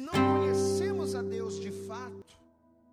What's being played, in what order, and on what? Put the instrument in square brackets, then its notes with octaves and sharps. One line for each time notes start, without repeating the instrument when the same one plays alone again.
[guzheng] G2 G3 C4 G5